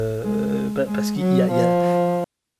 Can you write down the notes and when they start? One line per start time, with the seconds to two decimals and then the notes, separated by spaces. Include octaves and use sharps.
0.21 G#3
0.86 G#3
1.19 F#3
1.51 F3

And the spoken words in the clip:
parce qu'il y a, y a